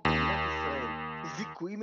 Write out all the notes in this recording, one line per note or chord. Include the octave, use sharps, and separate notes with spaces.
D#2